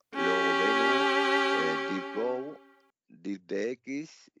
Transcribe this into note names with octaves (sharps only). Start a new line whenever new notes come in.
C#4 G4